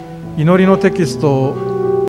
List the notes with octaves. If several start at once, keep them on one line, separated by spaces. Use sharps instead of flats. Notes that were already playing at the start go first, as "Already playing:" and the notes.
Already playing: E3 F#5
A2
A3 G4
B2
F#3 F#4
G4
F#4
A2 G4